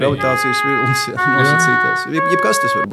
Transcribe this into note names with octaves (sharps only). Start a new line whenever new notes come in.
G#4
F#4
C#5